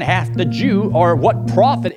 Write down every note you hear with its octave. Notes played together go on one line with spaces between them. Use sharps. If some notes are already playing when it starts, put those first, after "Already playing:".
A#2
A#3
G3
A#2
A#2
A#3